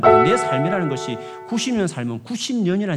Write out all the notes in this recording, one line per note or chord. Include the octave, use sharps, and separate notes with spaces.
F#4 A4 E5 F#5 E6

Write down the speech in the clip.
것은 내 삶이라는 것이 90년 삶은 90년이라는